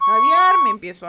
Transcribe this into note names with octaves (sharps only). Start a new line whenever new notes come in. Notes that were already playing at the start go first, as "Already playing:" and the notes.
C#6